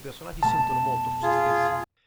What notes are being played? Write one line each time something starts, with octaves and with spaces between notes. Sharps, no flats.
F1 B2 A3 A5
F4 G#4